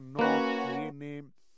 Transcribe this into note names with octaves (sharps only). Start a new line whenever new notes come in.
A#3 C#4 F#4 B4